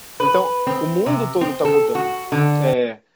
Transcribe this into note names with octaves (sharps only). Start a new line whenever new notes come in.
B4
C4
C3
C4
A4
F#4
D3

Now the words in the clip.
Então, o mundo todo está mudando. É,